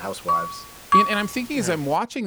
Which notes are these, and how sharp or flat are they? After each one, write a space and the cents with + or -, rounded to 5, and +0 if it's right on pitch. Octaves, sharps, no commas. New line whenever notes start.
C#6 +35
C#6 +40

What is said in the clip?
housewives And, and I'm thinking as I'm watching